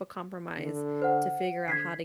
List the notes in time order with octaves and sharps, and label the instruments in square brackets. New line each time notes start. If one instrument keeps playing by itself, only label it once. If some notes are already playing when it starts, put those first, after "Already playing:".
[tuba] D3
[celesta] C5 F#5
[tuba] D3 [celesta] G#6 B6 C7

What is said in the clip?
of compromise to figure out how to